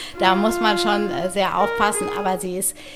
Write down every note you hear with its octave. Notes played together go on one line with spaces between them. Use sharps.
F4
A#4
G#4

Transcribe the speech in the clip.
Da muss man schon äh, sehr aufpassen. Aber sie ist